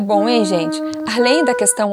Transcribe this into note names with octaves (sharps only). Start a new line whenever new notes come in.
D#4
B4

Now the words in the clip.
bom, hein, gente? Além da questão